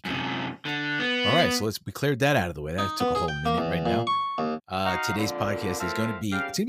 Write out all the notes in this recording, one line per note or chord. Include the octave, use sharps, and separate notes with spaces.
F#2 C3
D3
B3
D#4
B3
G#4
G5
A#3
E2
A#2
C#6
D#2
D#4 F#4 F5
F2 A#2 D3
A2 F3 A#3 C4 E5 F5
G2 C#3 G4 F5